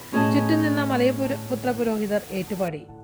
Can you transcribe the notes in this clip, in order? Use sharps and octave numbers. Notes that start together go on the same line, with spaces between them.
A2 C#4 G#4 C#5 D#5 A5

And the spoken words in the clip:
ചുറ്റും നിന്ന മലയപുര പുത്ര പുരോഹിതർ ഏറ്റുപാടി